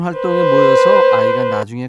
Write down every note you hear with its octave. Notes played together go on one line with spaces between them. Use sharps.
B4 C5